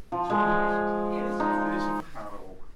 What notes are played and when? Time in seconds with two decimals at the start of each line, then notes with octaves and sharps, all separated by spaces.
0.12 F3
0.30 G#3
1.40 D#4